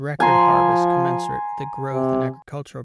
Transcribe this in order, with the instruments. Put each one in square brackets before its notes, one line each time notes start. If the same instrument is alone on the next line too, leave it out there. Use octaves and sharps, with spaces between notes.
[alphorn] F3 [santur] G#5 A#5 C6
[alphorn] C3